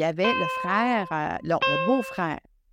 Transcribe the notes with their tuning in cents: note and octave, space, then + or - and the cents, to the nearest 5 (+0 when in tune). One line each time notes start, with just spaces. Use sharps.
C5 -20
C5 +30